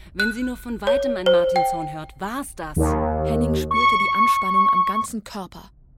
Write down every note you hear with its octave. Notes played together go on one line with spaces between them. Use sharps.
F#6
C#5
C5
G5
D#2
C#6